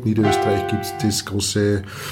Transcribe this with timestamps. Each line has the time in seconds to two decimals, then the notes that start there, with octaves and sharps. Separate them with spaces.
0.23 F4 G4 E5 F#5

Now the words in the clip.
In Niederösterreich gibt es das große,